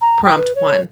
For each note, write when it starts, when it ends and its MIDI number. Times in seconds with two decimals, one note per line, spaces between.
0.01 0.24 82
0.24 0.35 79
0.37 0.55 71
0.56 0.80 73